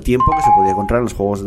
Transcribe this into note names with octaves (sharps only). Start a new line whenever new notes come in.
C6
G5
G#5